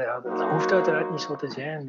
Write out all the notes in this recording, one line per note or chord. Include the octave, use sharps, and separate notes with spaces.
F#3 A#3 D#4 F#4 C5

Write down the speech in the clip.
ja, dat hoeft uiteraard niet zo te zijn.